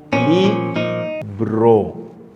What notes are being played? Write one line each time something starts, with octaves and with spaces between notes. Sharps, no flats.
A#2 F3 C#4
A#2 F3
A#2 F3 D#4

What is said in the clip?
libro.